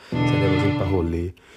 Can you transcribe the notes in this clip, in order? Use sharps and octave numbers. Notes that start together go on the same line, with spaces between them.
E2 B2 D3 D4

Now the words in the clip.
você leva junto para rolê.